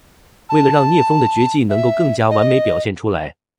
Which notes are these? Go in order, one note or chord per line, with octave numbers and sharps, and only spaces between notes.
A5
E5
D#5